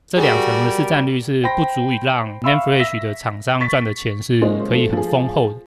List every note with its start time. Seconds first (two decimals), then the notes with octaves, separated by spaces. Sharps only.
0.17 G3 F#4 G#4 A#4
1.43 C5 G5 B5 A#6
2.44 E5 F5 B5 C#6 E6
2.79 E5 E6 A#6 B6
3.60 C#6 A6 B6
4.42 F#1 G#3 C#4 F4 C5 D#5
4.71 F3 A3
4.93 F3 G#4